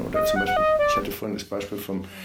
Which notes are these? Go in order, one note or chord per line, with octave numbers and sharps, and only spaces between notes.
D#5
F#5
F#5
D#5
D5